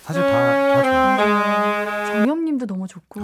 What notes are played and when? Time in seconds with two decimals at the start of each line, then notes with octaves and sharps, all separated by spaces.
0.14 C#4
0.83 C4
1.17 G#3
1.86 G#3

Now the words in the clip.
사실 다 다 좋아요. 맞아요. 정엽님도 너무 좋고.